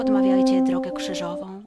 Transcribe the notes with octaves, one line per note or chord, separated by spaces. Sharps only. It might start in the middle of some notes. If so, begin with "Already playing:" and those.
Already playing: C4
D4